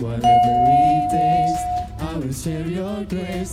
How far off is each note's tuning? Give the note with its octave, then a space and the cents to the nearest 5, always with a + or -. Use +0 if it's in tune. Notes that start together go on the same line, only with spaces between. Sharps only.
F#5 -45